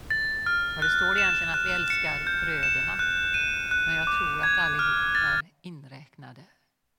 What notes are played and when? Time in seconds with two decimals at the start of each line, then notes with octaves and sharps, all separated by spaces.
0.10 A6
0.46 F6
0.82 F#6
1.18 E7
1.54 F#6
1.90 C#7
2.27 G6
2.63 E7
2.99 F#6
3.34 D#7
3.71 F#6
4.07 D6
4.43 G#6
4.79 F6
5.15 A6